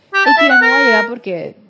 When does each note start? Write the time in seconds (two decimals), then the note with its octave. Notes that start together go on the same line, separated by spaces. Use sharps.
0.14 G4
0.26 A5
0.37 E5
0.49 F#5
0.61 A#4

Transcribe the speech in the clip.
Hey, Kira, no voy a llegar porque,